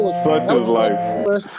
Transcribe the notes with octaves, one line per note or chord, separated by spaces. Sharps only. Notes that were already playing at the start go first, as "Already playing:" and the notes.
Already playing: F3
B2
F#3
F3 C#4
B3
A2 G#3
G#3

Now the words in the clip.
was Such that is life. first